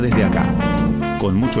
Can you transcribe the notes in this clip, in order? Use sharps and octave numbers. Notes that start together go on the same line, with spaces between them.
A1 F#3 A#3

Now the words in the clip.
desde acá, con mucho